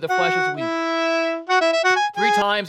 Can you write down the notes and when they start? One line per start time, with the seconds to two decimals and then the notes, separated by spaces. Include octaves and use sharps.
0.09 F#4 F#5
0.57 E4 E5
1.49 F#4 F#5
1.61 E4 E5
1.73 E5
1.84 F#4 F#5
1.96 G#5
2.16 G#4 G#5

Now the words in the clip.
the flesh is weak. Three times